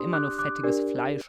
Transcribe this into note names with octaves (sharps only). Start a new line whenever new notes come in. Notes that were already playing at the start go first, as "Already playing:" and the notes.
Already playing: D4 G4 D5 C6 D#6
D6 F#6
D6 F#6
D4 G4 A#4 D5